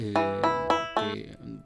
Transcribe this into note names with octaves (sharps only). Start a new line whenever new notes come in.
E3
E4
E4
A3